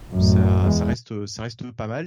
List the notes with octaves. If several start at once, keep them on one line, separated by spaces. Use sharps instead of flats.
A1 F#2
E2 G#3